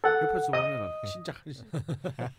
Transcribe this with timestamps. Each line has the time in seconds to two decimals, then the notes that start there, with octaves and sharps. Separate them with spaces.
0.04 A4 F#5
0.53 D#5 D#6